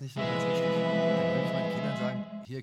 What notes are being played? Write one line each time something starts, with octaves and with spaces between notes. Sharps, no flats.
C3 E3 F3 G#3 B3 B4 E5